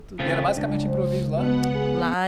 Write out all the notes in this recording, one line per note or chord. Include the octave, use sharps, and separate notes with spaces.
C#3 A3 C4 F4
C#2 D4
C5
B2 B3 F#5
G#4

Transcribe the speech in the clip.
tudo. E era basicamente improviso lá? Lá